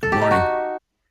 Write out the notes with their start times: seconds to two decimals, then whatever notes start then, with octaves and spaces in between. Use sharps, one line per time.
0.03 A4
0.12 G4
0.21 D#4
0.31 F#4